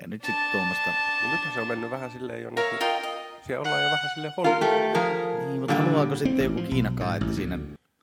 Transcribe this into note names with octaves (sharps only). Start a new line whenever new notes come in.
D4 A5
A#4 C#5 E5 F5
F4 A#4 D#5 G5
D#5
F#5
F4 A#4
A3 G4
F3 G#4 A#4
A#2 D3 G3
C4
A1
F3
B1
G#2
A1
D2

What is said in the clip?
Ja nyt sitten tuommoista, Mutta nythän se on mennyt vähän silleen jo niin kuin, siellä ollaan jo vähän silleen hollilla. niin, mutta haluaako sitten joku Kiinakaan, että siinä,